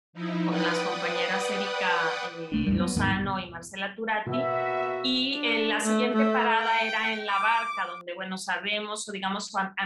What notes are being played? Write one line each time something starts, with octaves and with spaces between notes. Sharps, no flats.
F3 D#4 E4
B4 D5 F#5 G5 D#6
C2 A3 D4
A1 E2 G2 G3
F#3 B3
D#2 G#2 D#3 B3
B1
B2 A#3 B3 F#4 E5
D4
A3
A3
G5
D6